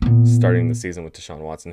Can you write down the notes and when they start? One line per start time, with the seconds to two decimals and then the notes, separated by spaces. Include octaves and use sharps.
0.02 A#2 B3